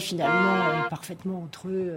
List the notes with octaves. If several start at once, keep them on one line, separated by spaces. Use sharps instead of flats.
A#3 F4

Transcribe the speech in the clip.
finalement euh, parfaitement entre eux.